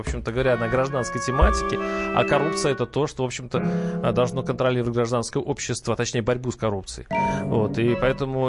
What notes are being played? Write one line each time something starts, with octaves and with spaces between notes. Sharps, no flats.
F3 F4 F#4
C#5
G3 E4 G4 D6
E5
F#4
E3 F3 G#3
G1 G2 C#3 A#3 E5 A#5 D7
C#5 B5 E6